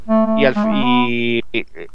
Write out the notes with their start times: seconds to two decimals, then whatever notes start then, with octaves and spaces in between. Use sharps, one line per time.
0.08 A3
0.26 A3
0.55 G#3
0.63 A3
0.71 G#3
0.83 B3